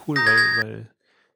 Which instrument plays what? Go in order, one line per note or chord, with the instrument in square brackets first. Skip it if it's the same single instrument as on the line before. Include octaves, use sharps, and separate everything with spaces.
[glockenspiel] A#5 D#6 G6 A#6
G#6
G#6